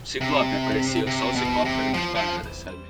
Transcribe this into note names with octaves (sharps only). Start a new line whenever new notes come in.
C3
C3
B2
C3
F3
F3